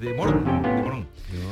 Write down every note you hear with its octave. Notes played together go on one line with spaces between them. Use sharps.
B4
A#1 G#2 D3 D#3 F#3
F2 C3 C#4 G4 A4 G5
A2 B3 C#4 F4 G4
C5